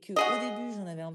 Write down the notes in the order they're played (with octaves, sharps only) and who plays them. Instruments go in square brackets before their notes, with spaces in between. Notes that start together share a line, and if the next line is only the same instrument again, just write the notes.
[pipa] F#4 G#4 D#5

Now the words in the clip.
que au début, j'en avais un